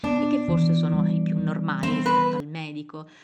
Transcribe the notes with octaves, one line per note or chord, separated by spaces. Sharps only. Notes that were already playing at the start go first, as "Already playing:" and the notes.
B3 D4
E3
G3
E3
B3 C4
B4